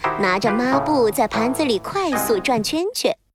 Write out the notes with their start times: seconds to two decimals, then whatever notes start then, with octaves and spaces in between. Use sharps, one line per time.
0.04 D#3 D#4 E4 F#4 G4 C5
0.47 F4 G4 B4
0.72 A2 C#3
1.34 A2 E3 A#3
2.12 C2 G#3 C4 F#4 D#5 G#5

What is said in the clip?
拿着抹布在盘子里快速转圈圈，